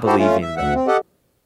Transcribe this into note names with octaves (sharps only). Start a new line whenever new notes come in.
E4 F#4 G4 A4 C5
A3 C#4 F4
E5
D2 E5 F#5
C4
G4 A4 D#5 F#5